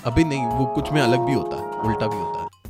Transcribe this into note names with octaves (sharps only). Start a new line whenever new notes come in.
A#3 E5
G#4 C#5 G#5
D#3 F3 G3
G#3
A#4
D#3 F#3 G#3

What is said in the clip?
अभी नहीं वो कुछ में अलग भी होता है उल्टा भी होता है